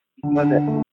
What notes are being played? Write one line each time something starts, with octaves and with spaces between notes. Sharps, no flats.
D3
A3